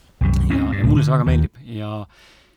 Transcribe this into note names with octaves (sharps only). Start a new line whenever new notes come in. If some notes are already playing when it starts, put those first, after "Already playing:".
C2 F#2 C3
D2 C4 C#4
G2
C#2 A2
D3
D#2 D#3